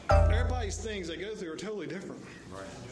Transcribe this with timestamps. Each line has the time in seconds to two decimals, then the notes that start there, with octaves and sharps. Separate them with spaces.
0.09 G#1 E2 D5 D#5 G5 E6